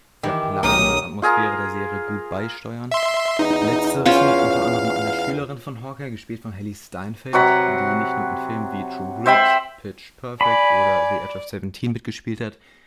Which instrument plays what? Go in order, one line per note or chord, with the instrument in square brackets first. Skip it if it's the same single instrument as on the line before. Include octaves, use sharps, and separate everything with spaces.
[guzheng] D#3 E3 [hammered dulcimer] G4
[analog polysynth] B1 [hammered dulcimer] C#4 A#4 [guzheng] D#4 [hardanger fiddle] D#6
[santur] F4 G#4 A#4 D#6
[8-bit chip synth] E5 C6
[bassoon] E2 [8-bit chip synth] D#4
[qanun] C#4 F4 C5 [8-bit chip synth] F5
[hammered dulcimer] C3 F#3 F#5 B5
C5 E5 G5 B5
[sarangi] D5 [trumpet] G#5 [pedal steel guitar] B5